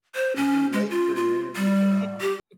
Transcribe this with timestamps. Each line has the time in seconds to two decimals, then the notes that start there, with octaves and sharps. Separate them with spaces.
0.15 C5
0.36 C#4
0.73 G#3
0.90 F4
1.16 F4
1.56 G3
2.21 G4